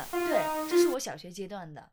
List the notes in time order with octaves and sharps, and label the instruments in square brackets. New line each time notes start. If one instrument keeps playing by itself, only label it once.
[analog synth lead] F4
D#4
F4